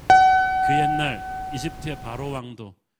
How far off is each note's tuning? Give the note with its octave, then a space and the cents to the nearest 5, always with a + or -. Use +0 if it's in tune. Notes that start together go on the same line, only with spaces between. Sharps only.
F#5 +30